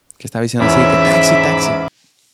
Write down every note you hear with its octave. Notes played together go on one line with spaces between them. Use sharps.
E2 G#2 C#4 E5 B5 D6